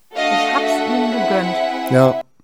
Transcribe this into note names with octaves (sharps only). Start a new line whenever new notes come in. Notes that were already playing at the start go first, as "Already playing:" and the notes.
A3 D4 F#4 A4 D#5 F5
E5 F#5
C4 E4 G#4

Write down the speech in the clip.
Ich hab's ihnen gegönnt. Ja,